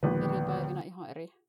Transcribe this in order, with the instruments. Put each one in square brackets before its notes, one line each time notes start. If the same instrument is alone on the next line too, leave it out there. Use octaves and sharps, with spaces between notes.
[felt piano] A#1 D#2 B4 [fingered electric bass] D3 G#3 B3